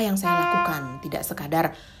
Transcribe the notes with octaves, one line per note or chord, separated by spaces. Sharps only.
F4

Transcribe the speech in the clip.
yang saya lakukan, tidak sekadar